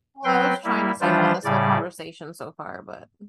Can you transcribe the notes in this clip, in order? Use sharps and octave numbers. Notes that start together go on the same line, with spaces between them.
F#3 C4 B4 G5 C6
G3 A#3 E4
E3 F3 G3 D4 F4 C5
A2 C#3 G3 D5